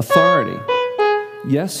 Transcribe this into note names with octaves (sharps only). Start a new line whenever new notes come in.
C#5
B4
G#4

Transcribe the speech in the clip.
authority. Yes,